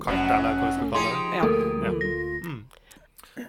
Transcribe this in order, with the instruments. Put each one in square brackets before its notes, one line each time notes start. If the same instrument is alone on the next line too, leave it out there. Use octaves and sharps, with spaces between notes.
[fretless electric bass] F1 [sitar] F#2 B2 F#3 [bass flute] C#4
[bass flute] F3 [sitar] D#4 G4 G#4 [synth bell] C6
[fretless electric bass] D2 A3 A#3 [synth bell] A4 A#4
[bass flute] F4 [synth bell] A#6